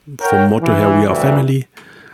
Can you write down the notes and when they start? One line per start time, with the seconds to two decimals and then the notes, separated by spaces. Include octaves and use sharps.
0.21 A#4 C#5 F#5 G5
0.62 E3
1.09 D2 G2 C3 E3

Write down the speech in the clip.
vom Motto her We Are Family.